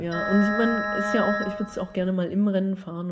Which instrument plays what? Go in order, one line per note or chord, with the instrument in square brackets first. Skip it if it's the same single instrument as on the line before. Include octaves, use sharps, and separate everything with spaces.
[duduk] G#3 [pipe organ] E6 G#6 A#6